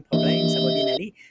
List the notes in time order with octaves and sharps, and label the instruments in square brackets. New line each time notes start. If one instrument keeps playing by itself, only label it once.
[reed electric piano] E3 A#3 D4 [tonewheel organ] G4 D#5 E5